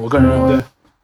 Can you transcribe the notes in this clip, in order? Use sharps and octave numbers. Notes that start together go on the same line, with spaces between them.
E2 C3 C4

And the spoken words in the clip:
我个人认为，对